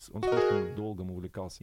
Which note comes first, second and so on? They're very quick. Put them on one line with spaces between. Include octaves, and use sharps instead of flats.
F#4 D#5 A#4 G#4